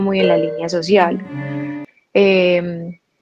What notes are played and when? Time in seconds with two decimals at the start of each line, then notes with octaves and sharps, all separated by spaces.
0.20 A#4 D5
0.94 F#3 G#3
1.26 C#3 D4